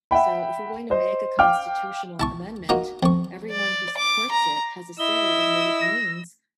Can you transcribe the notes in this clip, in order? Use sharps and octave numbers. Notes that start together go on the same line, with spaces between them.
E5 F#5 G5 B5
C5 D#5
F5 G5 D6 F6
E4 A5 C#6
A#3 D#4 F4 F#4
F2 C#6
D5
D6
A#5
E4 D#5 E6 G7
A#6